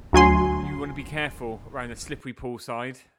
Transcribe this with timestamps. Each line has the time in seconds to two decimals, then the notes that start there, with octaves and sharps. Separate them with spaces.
0.13 D2 F#3 G#5 C6